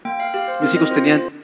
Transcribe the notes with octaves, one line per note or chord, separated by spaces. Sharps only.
A#3 G5
F5
G4 F5
C5
C4 A#4
D#5
F4 C5
C5